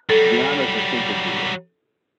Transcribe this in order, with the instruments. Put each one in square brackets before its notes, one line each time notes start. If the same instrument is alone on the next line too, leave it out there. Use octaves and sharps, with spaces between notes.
[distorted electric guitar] F#3 G3 [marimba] A4